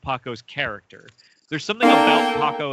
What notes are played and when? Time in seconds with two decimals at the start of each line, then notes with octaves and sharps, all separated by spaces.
1.83 A#3 B3 C#4 D#4 A4 D5 F5 G5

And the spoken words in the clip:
Paco's character. There's something about Paco